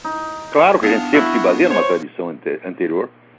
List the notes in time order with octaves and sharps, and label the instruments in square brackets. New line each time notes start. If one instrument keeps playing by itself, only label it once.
[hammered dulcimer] D#4
G#5
[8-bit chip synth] B3 D4 [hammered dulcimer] E5 F5 A5
[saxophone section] E4 F#4
C5 C#5